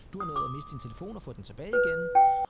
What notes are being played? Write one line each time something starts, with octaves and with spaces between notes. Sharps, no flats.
D#6
D6
B4
G5